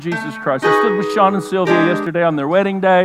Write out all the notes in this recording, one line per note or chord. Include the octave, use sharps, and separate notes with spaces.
A3
D#4 F#4 G#4 B4
G#3 D4 G4 A#4